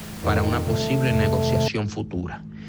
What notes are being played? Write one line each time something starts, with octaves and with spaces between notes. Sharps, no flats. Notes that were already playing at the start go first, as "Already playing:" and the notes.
F2 D#3
C3 D#3 G3 A3
F2
C3 D#3 G3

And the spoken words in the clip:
para una posible negociación futura.